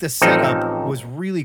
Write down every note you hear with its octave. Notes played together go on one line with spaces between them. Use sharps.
A1 F3 C4 D#4 A4